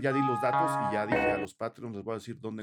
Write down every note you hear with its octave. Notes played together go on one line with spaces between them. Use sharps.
G#5 D#6
C#3 D#5
C#2 D#4 F#4 B4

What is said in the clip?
Ya di los datos y ya dije a los Patreons, les voy a decir dónde